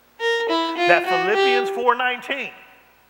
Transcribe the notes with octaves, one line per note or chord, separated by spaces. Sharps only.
A#4
E4
F4
F#4
G4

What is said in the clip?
that Philippians 4:19